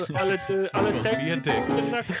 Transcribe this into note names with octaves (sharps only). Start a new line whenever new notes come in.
C#5 G5 F#6 B6
E2 A2 C3 A#3 D4
C3 E5 A6
D#1 F2 C#4 G5 A#6 D7
A2 C#3 E3 A3 C#4 G#4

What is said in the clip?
ale, te- ale, miały jednak,